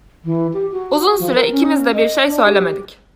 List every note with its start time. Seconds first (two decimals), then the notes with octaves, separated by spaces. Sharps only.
0.25 E3
0.53 G4
0.72 F#4
0.98 F#4
1.20 F3
1.34 A#4
1.51 C#4
1.94 D#5
2.27 D4
2.45 G4